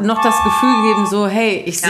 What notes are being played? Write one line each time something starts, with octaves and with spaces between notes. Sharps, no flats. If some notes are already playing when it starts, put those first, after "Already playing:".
G#5 A5 C#6 D6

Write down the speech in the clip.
noch das Gefühl geben, so, hey, ich Ja.